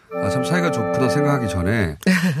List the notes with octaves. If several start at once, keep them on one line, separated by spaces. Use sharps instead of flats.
F3 C4 A4 D5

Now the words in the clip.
아 참 사이가 좋구나 생각하기 전에